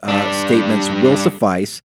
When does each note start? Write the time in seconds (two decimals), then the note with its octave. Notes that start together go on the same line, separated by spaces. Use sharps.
0.08 G3 D4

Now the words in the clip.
uh, statements will suffice,